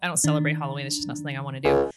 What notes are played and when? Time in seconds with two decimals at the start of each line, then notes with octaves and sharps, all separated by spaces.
0.24 D#3 D4
1.65 C#2 G#5